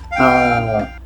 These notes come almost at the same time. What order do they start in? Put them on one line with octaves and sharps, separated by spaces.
F5 G5 F6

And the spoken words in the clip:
a...